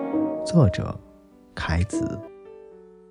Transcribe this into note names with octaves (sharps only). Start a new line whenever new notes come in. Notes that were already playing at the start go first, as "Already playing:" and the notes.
Already playing: D#3 F#3 A#3 C#4
D#4
E4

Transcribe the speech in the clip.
作者：凯子。